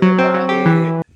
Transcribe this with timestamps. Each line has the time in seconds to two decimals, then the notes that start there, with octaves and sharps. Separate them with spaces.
0.02 F#3
0.18 C4
0.34 F#3
0.49 G4
0.66 E3